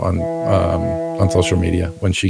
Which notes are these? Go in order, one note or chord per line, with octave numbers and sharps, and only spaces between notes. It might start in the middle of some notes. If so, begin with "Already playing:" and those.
E3 E5